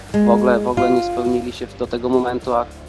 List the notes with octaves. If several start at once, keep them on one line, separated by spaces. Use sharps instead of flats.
G#3
F4